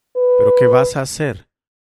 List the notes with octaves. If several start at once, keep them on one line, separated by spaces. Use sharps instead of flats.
B4